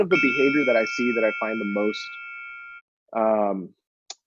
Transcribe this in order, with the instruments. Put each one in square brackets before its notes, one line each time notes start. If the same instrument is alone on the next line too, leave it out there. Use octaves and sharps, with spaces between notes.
[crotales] F6 C#7 D7 E7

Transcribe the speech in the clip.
of the behavior that I see that I find the most um